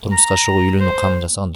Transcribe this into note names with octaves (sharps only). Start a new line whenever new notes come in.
A#5
C5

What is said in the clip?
тұрмысқа шығу үйлену қамын жасаған